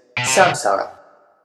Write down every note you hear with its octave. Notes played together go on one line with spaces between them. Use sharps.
B2
C3
C3 D#3